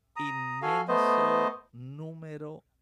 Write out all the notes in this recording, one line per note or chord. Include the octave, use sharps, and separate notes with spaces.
A#5 D#6
F#4 A4 F5 G#5
A3 B3 C5 D#5